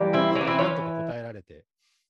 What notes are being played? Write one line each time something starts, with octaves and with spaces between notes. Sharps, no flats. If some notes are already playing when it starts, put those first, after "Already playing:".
Already playing: E3 G3 A#3
C4 E4
E3 C#4
A#3
C4 E4
C#4 F4